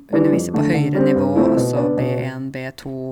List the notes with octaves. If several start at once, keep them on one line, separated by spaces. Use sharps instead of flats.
E3 G3 D4
F2
D3 A3
D3
G3 C4
G2
F3 A3 C4 E4
B2
B3 D4
B2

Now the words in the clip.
underviser på høyere nivå, altså B1, B2,